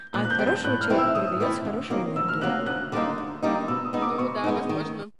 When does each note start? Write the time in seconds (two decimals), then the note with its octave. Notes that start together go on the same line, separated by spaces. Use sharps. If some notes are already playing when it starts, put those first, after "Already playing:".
Already playing: G6
0.14 A#2 F#6
0.25 F#6
0.31 G6
0.39 G3 C4
0.47 G6
0.64 A2 F#6
0.81 F6
0.90 E3 A3 C4 E4
0.98 E6
1.15 A2 D#6
1.40 E3 A3 C4 E4
1.65 D2
1.90 C3 D#3 F#3 A#3
2.16 D2 E6
2.28 F6
2.41 C3 D#3 F#3 A#3 F#6
2.66 D2 F#6
2.92 D3 G3 A#3 D#4
3.18 D2
3.42 D3 G3 A#3 D#4
3.68 B2 E6
3.85 D#6
3.93 G#3 B3 D#4
4.02 D6
4.18 B2 C#6
4.44 G#3 B3 D#4
4.69 D#3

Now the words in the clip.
А от хорошего человека передается хорошая энергия. Ну да, возможно.